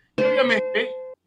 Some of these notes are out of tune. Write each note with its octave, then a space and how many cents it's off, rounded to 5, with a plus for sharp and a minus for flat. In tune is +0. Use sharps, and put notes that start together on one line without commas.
C5 -25 A5 -30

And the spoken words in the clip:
Y obviamente